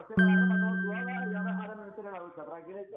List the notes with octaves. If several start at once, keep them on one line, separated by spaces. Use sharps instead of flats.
F#3 G6